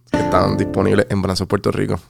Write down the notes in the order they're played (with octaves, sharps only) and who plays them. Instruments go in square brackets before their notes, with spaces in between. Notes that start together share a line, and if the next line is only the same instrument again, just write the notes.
[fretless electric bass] D1 F2 [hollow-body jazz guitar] D4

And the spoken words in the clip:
que están disponibles en Branzo Puerto Rico.